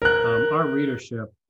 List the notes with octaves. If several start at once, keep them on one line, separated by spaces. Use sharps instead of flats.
A#4 F#6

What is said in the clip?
Um, our readership